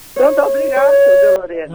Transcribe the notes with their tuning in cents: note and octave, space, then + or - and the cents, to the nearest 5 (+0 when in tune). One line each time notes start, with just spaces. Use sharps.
C#5 -20
C#5 +15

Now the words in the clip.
Então, tá obrigado, seu Deloreno.